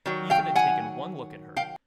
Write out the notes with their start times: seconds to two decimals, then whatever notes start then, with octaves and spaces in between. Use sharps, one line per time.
0.06 D#3 F#3
0.30 F5 G5
0.55 F#5 G#5
1.56 F5 G5